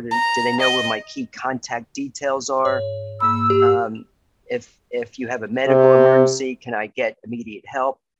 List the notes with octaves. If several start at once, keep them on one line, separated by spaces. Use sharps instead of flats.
A#5
D#5
G#2 C#5
G#2 A#3 B5 E6
G4
C3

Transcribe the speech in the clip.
Do, they know where my key contact details are? Um, if if you have a medical emergency, can I get immediate help?